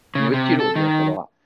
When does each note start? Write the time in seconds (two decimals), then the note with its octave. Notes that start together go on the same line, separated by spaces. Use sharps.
0.15 C#3
0.34 C3
0.60 A4
0.76 D#3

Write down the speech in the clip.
你们记住我今天说的话：